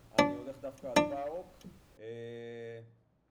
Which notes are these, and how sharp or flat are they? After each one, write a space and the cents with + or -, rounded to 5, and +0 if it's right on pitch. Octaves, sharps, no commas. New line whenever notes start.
D4 -20
D4 +20